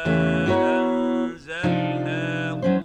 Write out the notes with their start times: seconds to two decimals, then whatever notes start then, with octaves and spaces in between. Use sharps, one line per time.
0.05 E2 C#3 E3 A3 G4 C#5
0.46 B3 E4 F#4 A#4 C#5
1.63 C3 F3 D4 D#4 F4
2.62 F#3 C#4 C5